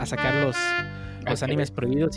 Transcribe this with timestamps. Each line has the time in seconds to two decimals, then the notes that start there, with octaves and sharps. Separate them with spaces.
0.16 D4
0.53 F4